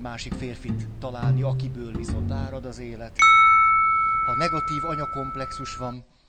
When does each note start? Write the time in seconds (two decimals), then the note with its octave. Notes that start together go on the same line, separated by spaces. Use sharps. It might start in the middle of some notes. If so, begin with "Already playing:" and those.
0.32 C4
0.69 A2
1.22 C3
1.95 D#2 F4
2.08 F#1 D2
3.19 E6 C#7